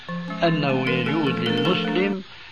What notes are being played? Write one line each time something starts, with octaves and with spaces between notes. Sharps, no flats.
F3
G#3 C#4
E3
A3 C#4
E3 A#4
A3 C#4 A4
F3 A4
A3 D4 A#4
A#4
F3 A4
A3 D4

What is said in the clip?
أنه يجوز للمسلم